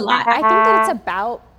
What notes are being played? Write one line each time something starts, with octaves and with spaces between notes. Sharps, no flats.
B3
A#3
A3